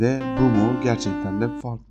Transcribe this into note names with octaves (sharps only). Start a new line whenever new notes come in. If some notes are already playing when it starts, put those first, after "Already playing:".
C4
D4
F4
D4